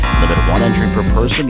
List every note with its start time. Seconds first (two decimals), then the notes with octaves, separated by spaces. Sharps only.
0.03 A#1
0.54 F#3 G3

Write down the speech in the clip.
Limit one entry per person.